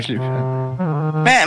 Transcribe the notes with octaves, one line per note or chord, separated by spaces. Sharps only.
C3
F#3
D#3
D3
D#3
D#3